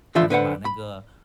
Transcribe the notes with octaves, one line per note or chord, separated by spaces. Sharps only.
D3 E3 F3 F4 E5 C6
D3 B4 C5 F#5
B5